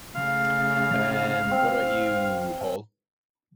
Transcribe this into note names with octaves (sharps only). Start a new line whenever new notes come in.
C#3 A3 F5
C4